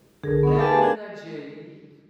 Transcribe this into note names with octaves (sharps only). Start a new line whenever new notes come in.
B1 D3 G#4 A#4
B3 D#4 F#4
G4 G#4 B4 E5 F5 G#5 A5
D4 A#4 F5 A5 G#6